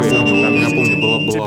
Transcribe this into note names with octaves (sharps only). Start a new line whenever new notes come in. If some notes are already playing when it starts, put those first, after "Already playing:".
Already playing: D3 G3 A#3 D4
F7
F7
E7
G2 D#3 F#3 D#7
E7
F7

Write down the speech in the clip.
я помню, там, я помню, была, была